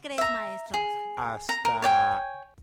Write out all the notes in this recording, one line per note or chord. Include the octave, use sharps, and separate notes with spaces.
E5 A#5
G#4
A#5
A#4
C#5 D5 G5 G#5